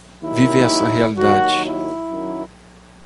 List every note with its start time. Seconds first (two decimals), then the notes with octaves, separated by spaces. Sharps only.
0.22 D#2 D#3 F#3 E4
1.16 D#2 D#3 F#3 F#4
1.64 E4
2.11 F#2 D#3 F#3